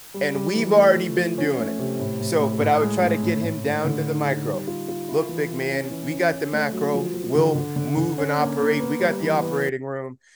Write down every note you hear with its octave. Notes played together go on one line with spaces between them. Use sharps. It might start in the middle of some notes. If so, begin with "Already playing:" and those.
G3
G3
E3
A3
F3
F3
C#4
A3
C3
A2
A2
A2
A2
G#3
A2
A2
A2
A2
D3
D#4
D#4
G3
F4
F4
E4
E3
E4
C#4
E3
C#4
C#4
A3
F#3
F3
F3
D3
D3
D3
D3
C#4
A#3
A#3
B3
G3
E3
B3